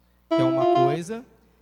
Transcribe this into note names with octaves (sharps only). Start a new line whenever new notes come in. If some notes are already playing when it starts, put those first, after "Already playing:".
E4
F4
F4